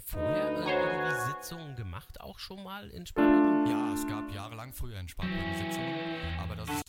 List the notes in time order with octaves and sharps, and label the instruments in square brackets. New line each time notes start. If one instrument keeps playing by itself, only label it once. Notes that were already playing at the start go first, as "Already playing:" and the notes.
[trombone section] D2 B4 [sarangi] D#4
[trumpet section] F#4 [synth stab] C5 C#5 A#5 [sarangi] G#5
[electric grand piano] A3 D4 F4 A4
[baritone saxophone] E3 [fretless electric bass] F#3 [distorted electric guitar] C4 C#4
[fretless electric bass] E2
[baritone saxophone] D3 [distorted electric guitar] C#4 E5